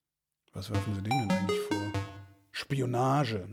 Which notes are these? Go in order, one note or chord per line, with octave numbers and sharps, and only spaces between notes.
G2
G5
F#3
G#4
D#4
G2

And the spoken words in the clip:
Was werfen sie dem denn eigentlich vor? Spionage.